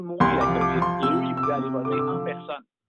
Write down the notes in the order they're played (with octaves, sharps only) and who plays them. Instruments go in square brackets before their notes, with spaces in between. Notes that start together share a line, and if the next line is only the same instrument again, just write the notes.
[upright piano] C2 C6
D6
F3
D6
F3
C6
C3 E6
C3
E6
D6
C3
D3 D6
E6
D6
F3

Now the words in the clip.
moins la COVID et eux, ils voulaient aller voter en personne.